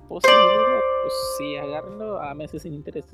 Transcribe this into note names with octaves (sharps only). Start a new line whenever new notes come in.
C5 D5